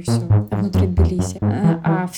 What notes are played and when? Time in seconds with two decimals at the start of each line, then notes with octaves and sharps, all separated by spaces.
0.08 A#2
0.30 G#2
0.52 G#2
0.74 F#2
0.97 E2
1.19 F#2
1.42 G#2
1.64 E3
1.86 E3